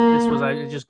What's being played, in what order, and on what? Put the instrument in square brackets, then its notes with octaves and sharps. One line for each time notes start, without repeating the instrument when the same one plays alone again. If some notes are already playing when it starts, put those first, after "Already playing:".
Already playing: [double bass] A#3